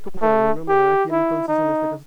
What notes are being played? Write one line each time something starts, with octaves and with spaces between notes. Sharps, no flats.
A3
G4
E4
D#4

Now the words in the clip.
como de alguna manera aquí entonces en este caso